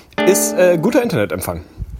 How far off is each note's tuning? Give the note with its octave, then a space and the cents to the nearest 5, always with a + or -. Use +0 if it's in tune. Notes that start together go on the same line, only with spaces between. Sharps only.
A3 +0 D4 +0 G#4 -40